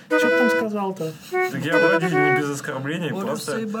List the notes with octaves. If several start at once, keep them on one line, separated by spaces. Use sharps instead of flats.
D#4 B4
D#4
E4
F#4
D#4 B4
E4
E4
F#4
F#4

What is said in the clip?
что ты там сказал-то? Так я вроде не без оскорблений, просто...